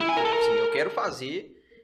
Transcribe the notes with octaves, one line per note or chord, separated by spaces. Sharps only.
E4
G#5
A#4
A4
A#4